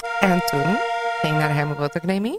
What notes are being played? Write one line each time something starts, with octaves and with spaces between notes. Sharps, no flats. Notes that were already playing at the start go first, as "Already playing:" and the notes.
A#4 F5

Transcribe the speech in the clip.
en toen ging naar de Herman Brood Academie.